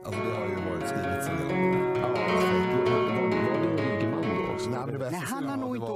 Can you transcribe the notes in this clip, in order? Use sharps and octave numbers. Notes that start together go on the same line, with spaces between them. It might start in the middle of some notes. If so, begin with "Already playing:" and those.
Already playing: F#3
B2 A3
F#3
E3
C#3
C#3
E3
F#3
B2
B2
F#3 G#3
A3
F#3 B3
B2
B2 A3
F#3
E3 G#3
A2
A2 G#3
E3
F#3 A3
B2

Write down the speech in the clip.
Alltså, det har ju varit skrivits en del om det där. Ja, var, var det Ygeman då också? Nej, Nej han har nog inte var...